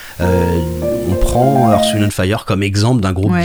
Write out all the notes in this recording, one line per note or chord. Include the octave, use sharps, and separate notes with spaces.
A#2 A#4
C5
A#2 D5
C5
A2 F5
G5
F5
D#5